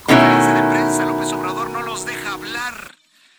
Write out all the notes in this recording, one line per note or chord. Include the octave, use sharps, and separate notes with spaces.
B2 D#3 A3 C#4 D#4 E4